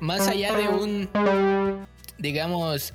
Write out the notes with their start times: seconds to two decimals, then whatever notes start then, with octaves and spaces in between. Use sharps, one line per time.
0.19 G3
0.49 A3
0.54 G#3
1.15 G#3
1.26 G3